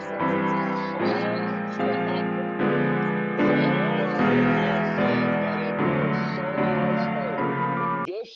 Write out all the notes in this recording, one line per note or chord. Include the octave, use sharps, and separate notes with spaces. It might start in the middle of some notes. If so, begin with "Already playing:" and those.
Already playing: G2 E3 G3 C4
G2 E3 G3 C4 B5
A#2 F3 G#3 C4
A#2 F3 G#3 C4 F5
D3 F3 G#3 B3 D4
D3 F3 G#3 B3 D4
E2 B2 G#3 B3
E2 B2 G#3 B3 D5
F2 D3 F#3 A3
F2 D3 F#3 A3 D5
F5
C#3 F3 A#3 B5
B5
D6